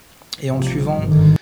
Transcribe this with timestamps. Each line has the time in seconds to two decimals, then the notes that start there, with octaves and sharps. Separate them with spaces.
0.51 A1 C3 F3 G3
0.99 G#1 G2 D3 D#3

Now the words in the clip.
Et en le suivant